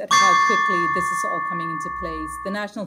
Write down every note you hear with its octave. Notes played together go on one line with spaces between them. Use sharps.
C#6 D6 G6 A6 C7